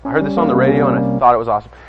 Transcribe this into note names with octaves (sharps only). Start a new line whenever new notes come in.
C#4
G3
A#3
C3
C#4
G3
A#3